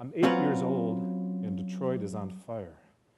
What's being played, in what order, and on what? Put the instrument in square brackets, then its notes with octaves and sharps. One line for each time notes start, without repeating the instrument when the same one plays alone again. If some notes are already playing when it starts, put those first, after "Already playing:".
[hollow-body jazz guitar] F#3 C4 C#4 F4 F#4 B4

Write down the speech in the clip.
I'm eight years old and Detroit is on fire.